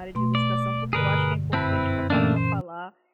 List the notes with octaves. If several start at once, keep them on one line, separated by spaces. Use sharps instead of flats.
B2 A3 C6
D5
G2 D3 G#4 A#4 B4
F#2 C4 E4 B4 A5
A#2 E3 A3 A#3 C#4 D4
C5